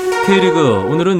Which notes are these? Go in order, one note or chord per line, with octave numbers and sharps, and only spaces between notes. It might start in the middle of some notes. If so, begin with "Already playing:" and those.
Already playing: F#4
A#4